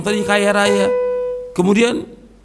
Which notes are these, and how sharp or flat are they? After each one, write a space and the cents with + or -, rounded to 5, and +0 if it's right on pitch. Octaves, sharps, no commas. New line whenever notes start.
B4 -45
B4 +10